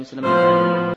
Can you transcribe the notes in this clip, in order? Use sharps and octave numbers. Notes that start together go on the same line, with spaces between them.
A2 F3 B3 C5